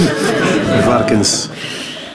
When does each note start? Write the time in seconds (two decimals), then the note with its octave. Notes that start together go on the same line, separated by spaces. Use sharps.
0.06 A4
0.66 G#2 E5